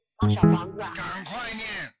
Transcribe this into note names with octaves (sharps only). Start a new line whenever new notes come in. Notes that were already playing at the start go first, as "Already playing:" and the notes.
G#2
E3 G#3